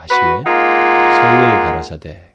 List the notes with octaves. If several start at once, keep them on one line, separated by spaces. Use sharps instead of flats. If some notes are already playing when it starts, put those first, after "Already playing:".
F#4 B4
G#3 A#3 D#4 F4 F#5